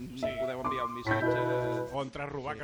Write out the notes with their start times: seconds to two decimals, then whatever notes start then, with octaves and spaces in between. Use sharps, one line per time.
0.23 E5
0.65 C6 D6
1.07 A2 G6 B6
1.22 B2 E4 B4